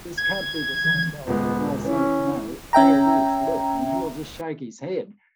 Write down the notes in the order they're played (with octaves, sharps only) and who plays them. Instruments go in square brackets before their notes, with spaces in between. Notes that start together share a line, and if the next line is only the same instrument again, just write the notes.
[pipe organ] G#6
[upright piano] D#1 C#2 G#3 [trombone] B3
[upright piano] E3 E4 [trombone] C#4
[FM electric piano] C#4 E5 G5 A#5